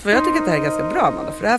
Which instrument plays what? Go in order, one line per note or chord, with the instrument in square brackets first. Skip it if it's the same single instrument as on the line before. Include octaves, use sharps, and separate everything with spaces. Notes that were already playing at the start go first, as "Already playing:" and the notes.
[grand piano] D#4 C6 [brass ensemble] A#4 C5 D#5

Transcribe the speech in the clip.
du vad jag tycker att det här är ganska bra Amanda? För det här